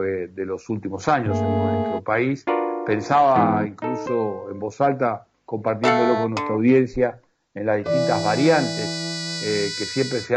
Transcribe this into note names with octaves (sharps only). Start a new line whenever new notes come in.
G2 A3 A#3 G#4
D4 F4 F#4 A#4 B4 D5
G#2 E3 B3
D#4 A4
C5
A3 A4 F5 F#5
D3
E3 B4 D5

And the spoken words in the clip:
de los últimos años en nuestro país. Pensaba incluso en voz alta, compartiéndolo con nuestra audiencia, en las distintas variantes que siempre se